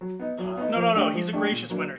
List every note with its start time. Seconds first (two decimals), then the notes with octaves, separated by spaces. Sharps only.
0.01 F#3
0.20 B3 D#4
0.39 F#3
0.57 B3 D#4
0.76 F3
0.95 A3 D4 G4
1.14 F3
1.33 A3 D4 G4
1.51 A#2
1.70 F#3 A#3 D4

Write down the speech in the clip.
Um, No, no, no. He's a gracious winner.